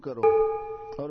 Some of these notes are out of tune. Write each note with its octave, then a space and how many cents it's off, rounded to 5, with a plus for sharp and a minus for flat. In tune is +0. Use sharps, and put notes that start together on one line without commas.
A4 +0 G#5 -5